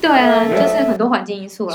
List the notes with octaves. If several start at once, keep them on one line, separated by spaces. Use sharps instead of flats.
A3 E5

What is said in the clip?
对啊，就是很多环境因素啊。